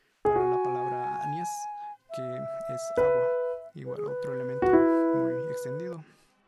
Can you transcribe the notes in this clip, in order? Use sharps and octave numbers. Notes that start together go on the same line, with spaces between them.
G#4
F#4 G#5
E5
B4
B4
G#4
B4
F#4
E4